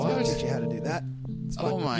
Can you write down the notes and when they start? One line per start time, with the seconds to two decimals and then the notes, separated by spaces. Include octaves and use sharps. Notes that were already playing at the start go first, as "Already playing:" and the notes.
Already playing: C3 E3 A#3 D5 E5
0.09 A4
0.15 C3 A#4
0.52 E3 A#3
0.91 C3
1.29 E3 A3
1.65 C3 A4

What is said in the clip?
I'll What? teach you how to do that. It's fun. Oh my!